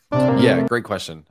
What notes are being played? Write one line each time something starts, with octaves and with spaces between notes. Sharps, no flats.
C3 D4
A#3
A#3
A3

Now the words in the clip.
Yeah, great question.